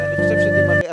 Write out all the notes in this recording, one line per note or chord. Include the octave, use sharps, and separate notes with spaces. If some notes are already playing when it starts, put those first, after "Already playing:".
Already playing: G1 D5
G2 F3
G1